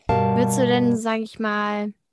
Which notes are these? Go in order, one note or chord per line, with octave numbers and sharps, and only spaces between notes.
G2 B2 G3 A#4 F5 A5